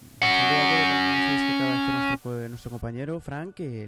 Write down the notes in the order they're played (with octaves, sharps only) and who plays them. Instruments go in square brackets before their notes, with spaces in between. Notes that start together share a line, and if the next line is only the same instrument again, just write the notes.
[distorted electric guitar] C#4 F#5